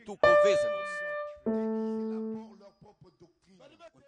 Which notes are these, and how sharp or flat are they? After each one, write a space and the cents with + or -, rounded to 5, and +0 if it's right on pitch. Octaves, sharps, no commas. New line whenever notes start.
D5 +10
A3 +5